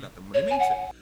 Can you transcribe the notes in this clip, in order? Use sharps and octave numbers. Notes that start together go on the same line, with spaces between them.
C#5
G#5
F#5